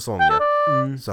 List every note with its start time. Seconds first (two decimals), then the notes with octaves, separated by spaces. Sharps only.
0.20 G5
0.30 A4
0.40 D5